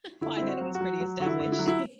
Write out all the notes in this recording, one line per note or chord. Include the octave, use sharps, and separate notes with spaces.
D3 E4
C4 E4
F#4
F#3
F#4
F#3
F#3
D3 F#4
E4
D3
E4
F#3
E4